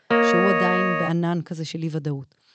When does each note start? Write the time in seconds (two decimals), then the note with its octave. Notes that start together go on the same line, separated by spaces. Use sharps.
0.11 A#3 C#5 D#5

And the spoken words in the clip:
שהוא עדיין בענן כזה של אי ודאות.